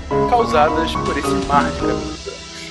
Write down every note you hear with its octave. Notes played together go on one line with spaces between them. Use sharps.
C#3 G#3 C#4 B5
A#2 C#6
A#5
A#3 D#4 B5
C#2 C#6
C#3 G3 D#6
E2 E6
D#3 G#3 D#4 D#6